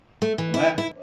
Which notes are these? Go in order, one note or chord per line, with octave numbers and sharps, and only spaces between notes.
A3
E3
E4
E4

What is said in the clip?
Não é?